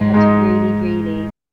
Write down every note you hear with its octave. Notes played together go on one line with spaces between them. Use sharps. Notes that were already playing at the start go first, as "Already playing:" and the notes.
Already playing: G#2 G#3
G#2 G#3 D#4